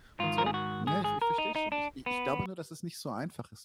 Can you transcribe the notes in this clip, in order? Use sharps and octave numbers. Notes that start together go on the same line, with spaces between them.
G#2 D#3 F4
A#4
G#4
F#4
G#4
G#4
A#4
D#4
D#4
D4
B3